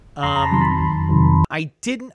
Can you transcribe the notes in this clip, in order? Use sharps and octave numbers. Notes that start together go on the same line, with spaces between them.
F2 A#5 C6
A#5
A5 B5
C3 D#3 F#3 C6
A5 B5
F2
C3 D#3 F#3